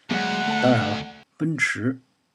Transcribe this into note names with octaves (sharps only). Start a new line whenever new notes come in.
D2 F#3 G#3 A#3 F#5
A3 A5